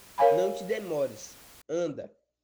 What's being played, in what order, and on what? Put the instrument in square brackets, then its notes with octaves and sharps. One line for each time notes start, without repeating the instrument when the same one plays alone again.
[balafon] A#4 C#5 F5 G#5 B5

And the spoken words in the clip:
não te demores, anda,